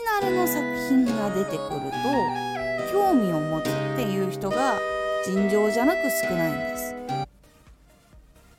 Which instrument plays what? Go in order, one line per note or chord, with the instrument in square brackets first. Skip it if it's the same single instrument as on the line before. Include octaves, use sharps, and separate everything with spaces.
[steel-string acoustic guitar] C#3 G#3 B3 E4 G#4 [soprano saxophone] B4
[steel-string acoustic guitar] C#3 G#3 D#4 [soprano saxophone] C#5
[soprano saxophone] D#5
C#5
G5
[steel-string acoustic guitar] B2 G#3 B3 G4 [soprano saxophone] G#5
[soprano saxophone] A#5
G5
G#5
E5
[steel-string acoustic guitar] E3 G3 B3 G4 [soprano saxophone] D#5
[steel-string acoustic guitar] C#3 G#3 D#4 G4 A#4
[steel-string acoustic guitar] G#3 D#4 G4 B4 [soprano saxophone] D#5
[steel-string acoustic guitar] G#3 B3 D#4 G4 A#4 [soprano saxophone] E5
[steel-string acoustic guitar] G#3 B3 D#4
[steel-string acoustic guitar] C#3 G3 [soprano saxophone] G5